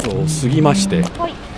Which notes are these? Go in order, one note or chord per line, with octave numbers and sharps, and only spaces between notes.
C3
D#3
C3
G3
F3